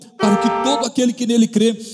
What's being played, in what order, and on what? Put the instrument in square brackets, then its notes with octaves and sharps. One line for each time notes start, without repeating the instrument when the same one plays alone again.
[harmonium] A#3 A4 [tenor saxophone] G4